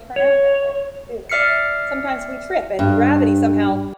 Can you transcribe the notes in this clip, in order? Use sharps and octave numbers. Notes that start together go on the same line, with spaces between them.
C#5
D5 E5 F6 C7 C#7
G2